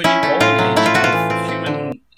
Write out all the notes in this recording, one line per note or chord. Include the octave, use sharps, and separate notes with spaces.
C#4 E4
A3
A2 F4
F#3
A3 E4
F4
A3 F#4
F4
E3
C4
C4
D3